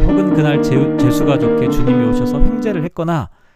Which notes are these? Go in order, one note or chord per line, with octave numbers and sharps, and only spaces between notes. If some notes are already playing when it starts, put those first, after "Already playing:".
Already playing: D#3
D4
D#3
A#3
D#3
D4
D#3
A#3
D3
B3